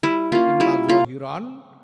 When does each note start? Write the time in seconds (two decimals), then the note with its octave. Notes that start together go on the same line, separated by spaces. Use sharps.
0.03 G3 E4
0.32 A#3 C#4 F4
0.60 G3 E4
0.88 A#3 F4